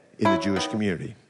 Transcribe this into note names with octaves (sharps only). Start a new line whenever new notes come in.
F#3 E4
D#3 B3